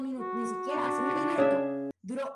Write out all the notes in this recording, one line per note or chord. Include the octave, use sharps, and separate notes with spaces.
F#4
D4
C#3 G#4 E5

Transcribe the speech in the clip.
minutos, ni siquiera, un minuto. Duró